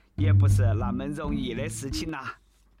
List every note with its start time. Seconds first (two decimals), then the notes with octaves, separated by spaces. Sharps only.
0.18 G2 G#3
0.49 G1 F2
0.80 G3
1.24 F3 A3
1.56 A2
1.91 D#4